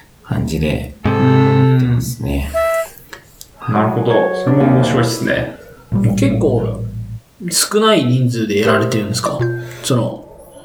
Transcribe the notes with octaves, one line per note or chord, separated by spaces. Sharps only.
G#2 C3 A4
E5
D#6
F#3
C#5
D4
D#2
E4
A1 A#2 G3
G4 A#4 C5 E5 C6 D#6
D5
B2 F4 G6